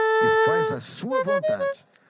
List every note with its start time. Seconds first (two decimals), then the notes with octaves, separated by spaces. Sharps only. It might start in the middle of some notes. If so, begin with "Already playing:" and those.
Already playing: A4
1.10 C5
1.26 C#5
1.43 D#5
1.59 C#5